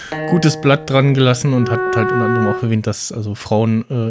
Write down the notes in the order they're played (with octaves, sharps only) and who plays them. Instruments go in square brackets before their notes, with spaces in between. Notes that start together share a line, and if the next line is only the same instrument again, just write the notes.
[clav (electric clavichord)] D#3
[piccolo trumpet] F#4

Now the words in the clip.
gutes Blatt dran gelassen und hat halt unter anderem auch erwähnt, dass also Frauen äh,